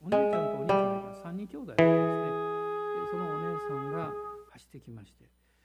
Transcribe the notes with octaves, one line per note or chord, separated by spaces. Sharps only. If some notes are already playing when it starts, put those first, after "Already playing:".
G#3
E5
G3
E3 G#4